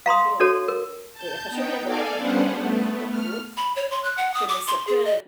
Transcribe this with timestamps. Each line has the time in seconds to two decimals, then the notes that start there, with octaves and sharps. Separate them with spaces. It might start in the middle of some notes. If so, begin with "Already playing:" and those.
0.06 F5 A#5 C6 D#6
0.40 D4 F#4 A4 C#5
0.68 A#4
1.13 A5 G6
1.49 B3 D#4 G5
1.84 A4 D5 F5 G#5
2.18 G3 B3 C#4 D4 C5 F#5
2.51 A3 B3
3.10 F6
3.57 B5
3.76 C#5
3.91 C6
4.04 F#6
4.18 F#5
4.34 D#6
4.49 D6
4.67 C6
4.87 G#4
5.05 D#5